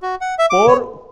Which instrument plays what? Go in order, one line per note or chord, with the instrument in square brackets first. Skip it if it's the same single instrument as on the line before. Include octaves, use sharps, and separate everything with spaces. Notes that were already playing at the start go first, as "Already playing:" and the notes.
[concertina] F#4
F#5
E5
D6
C#5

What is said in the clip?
por